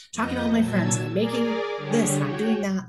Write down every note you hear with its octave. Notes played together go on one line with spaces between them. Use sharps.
F2 B3 D#5 G6 A#6
A#2 F#3 A5 E6 G#6
G#4 A#4 D5 D6
D3 G3 D4 G4 G#4 C#5
F#4 C#5 G5